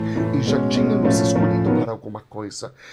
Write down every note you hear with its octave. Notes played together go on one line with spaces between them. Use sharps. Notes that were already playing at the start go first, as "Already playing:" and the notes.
Already playing: A2 E3 A3
A2 E3 A3
B2 G#3 C#4
B2 G#3 C#4
A2 F3 A3 C#4
A2 F3 A3 C#4
D#3 F#3 B3